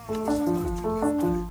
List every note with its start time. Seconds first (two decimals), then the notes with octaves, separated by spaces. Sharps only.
0.09 A3
0.28 D4
0.47 F3
0.65 F3
0.84 A3
1.02 D4
1.23 F3